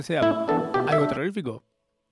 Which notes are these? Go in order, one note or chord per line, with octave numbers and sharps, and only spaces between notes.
A2 E4
E3 B3 D4 A4
B2 G4
E5
D4